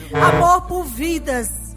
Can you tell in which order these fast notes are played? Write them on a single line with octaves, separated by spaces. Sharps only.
F#2 D3 B2 E3